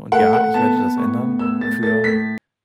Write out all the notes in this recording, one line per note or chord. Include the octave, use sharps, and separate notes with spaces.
A3 F#5
A3 F#5
B3 A5
B3
A2 C#6
B3
A2 E6
A2 A6
A3 A6
A2 B6